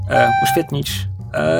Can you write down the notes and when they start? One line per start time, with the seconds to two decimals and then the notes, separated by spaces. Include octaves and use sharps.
0.14 G5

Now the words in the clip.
uświetnić,